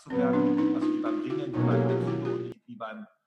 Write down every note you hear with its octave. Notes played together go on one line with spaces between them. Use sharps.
A#2 F#3 B3 C4
C4 D4
D4
C#4 D#4
D#4 F4
D#4 F4
E4 F#4
B2 F#3 A#3 C#4 D#4 F4
G4 A4
F4 G4
E4 F#4
F4 G4